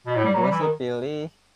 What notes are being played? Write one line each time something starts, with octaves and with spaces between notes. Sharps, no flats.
B2
A2
G3
F#3
G3
E3
D#3